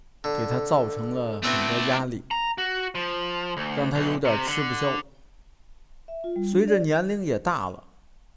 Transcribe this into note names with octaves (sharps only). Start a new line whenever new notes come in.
D3 A4
A3 B3 C4 D4 E4 F#4
A#5
F#4
F3
D2
B1
C3
D3
E5
F4
G3
D4
D5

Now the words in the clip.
给他造成了很多压力，让他有点吃不消。随着年龄也大了，